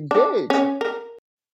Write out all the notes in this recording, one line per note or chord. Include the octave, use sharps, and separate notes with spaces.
D4
C#4
A#4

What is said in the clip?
Geld